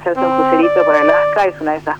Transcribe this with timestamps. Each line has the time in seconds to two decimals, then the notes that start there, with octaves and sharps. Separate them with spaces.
0.16 C4
0.62 D5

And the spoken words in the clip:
hacerse un crucerito por Alaska, es una de esas